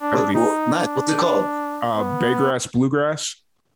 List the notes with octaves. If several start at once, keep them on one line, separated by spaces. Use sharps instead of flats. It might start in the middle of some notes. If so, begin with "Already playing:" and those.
Already playing: D4
D#4
D4
B3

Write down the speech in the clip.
Be, nice. What's it called? Uh, Baygrass Bluegrass.